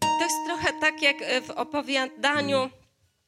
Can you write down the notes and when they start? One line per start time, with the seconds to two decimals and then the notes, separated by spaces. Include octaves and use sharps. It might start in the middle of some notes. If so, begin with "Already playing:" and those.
0.02 D#4 A#5
2.35 A2 G3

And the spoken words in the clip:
to jest trochę tak jak w opowiadaniu